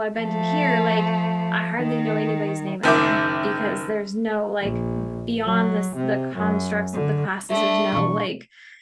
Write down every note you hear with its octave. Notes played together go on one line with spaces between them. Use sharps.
F3 A3
D#3
F#1 D#3 E5 D6
A#1
F#3
C3
F#2
D3
A3 D4 E5
B2 E3 C#6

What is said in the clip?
i've been to here like i hardly know anybody's name in there because there's no like beyond this the constructs of the classes there's no like